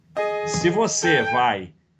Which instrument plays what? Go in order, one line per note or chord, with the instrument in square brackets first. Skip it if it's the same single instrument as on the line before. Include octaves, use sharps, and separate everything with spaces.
[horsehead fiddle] G#4 [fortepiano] D#5
[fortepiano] A4 [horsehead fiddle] G5